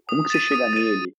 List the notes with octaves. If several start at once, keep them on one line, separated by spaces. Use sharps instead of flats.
D#6
A6 D#7
D#6
A6 D#7